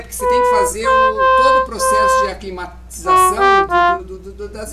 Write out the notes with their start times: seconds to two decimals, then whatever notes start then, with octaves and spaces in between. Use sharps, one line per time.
0.22 B4
0.85 C5
1.17 C5
1.80 C5
3.08 F#4
3.39 G4
3.71 F4